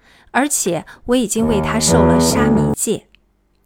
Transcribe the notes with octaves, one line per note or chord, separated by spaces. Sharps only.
D#2
E2
D2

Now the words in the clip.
而且我已经为他受了沙弥戒。